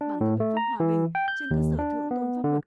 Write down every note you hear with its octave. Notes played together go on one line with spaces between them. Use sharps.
D4
A2
A3
A#5
E3
G5
G6
D#2
D4
B3
D3